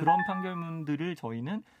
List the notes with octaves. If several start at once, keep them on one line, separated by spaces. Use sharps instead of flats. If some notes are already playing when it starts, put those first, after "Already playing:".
G#5
A6
D6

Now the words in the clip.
그런 판결문들을 저희는